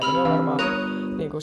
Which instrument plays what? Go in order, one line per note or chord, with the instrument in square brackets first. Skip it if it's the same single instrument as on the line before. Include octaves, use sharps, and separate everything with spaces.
[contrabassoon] C3 [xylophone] B5 E6 F6 [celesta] F7
[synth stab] E3 D4 [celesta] B4 F5 [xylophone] E6
[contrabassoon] G1 [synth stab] A#4 C#5 D#6 [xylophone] F#6 [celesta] F7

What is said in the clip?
että ne on varmaan niin kuin